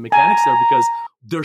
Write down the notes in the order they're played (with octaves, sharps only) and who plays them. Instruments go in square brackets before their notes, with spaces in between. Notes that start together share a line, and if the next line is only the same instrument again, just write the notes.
[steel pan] G#5 [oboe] A#5